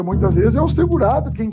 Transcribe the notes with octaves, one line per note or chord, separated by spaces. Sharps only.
D#2 B2 D3 D#3 G3